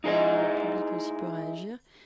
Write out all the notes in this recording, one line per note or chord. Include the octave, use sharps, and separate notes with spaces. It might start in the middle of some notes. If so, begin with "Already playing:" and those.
D#4 E4 G#4 A4 D#5